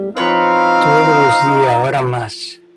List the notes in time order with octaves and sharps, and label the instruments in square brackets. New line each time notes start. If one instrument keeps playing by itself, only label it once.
[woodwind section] C4 [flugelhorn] D#4 [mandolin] B4 C#5 [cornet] F5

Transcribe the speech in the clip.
todos los días, ahora más,